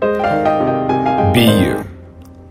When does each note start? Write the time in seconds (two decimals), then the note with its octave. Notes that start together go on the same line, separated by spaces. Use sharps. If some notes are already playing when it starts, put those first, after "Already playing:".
0.02 G#3 C5 D#5
0.19 G5
0.23 D5 F5
0.31 D#3
0.45 D#5 G5
0.60 C3
0.67 D#5 G5
0.89 C3 G#5
1.06 F5 G#5
1.18 G#3 D#5 G5
1.37 D5
1.47 D#3 C5 D#5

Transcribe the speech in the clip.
Be you.